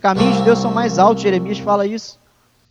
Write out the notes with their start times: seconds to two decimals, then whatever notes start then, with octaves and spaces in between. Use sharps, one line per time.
0.15 C2 G3 A3 A#3 C4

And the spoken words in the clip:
caminhos de Deus são mais altos. Jeremias fala isso.